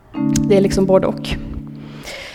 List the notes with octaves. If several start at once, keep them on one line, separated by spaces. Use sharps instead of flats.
D3 A3 C#4 D#4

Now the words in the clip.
Det är liksom både och.